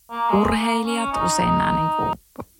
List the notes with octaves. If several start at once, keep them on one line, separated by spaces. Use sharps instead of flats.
A#3
G#3
A#3
C#4
D#4
D#4